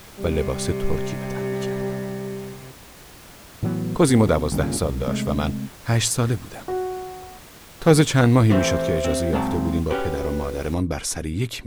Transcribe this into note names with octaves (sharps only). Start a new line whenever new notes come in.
C3 G3
A2 E3 F#3 B3
B2
G1 D#2 A#2 C#3
B1
C3 G#3 A3
F#4
E3 A3 C4 G4 C5 E5
C4
A#2 F#3 G#3 C4 A5
C#4 F#4 G4 B4